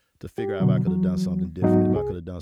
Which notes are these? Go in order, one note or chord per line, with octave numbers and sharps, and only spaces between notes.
G4
B2 D3 F#3
E3 F#3
G#2 F#3 B3 D#4 F#4
C2 G#4